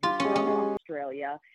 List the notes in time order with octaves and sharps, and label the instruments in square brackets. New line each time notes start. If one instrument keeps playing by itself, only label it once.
[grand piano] G3 G4 [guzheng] F4
[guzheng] C#4
[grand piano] G#3 G#4
[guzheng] C#4
[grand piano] G#3 G#4